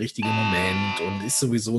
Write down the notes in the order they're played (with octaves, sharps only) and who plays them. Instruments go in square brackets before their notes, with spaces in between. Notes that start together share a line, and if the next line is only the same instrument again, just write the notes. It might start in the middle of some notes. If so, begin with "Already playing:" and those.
[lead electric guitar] D#5 A5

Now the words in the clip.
richtige Moment und ist sowieso